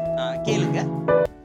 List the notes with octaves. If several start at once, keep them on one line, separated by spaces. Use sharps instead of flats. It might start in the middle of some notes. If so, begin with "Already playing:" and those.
Already playing: E3 E5
D2 C#3 E3
B4 D5